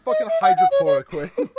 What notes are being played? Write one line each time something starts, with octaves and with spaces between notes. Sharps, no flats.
D#5
E5
F#5
F#5
C#5
C#5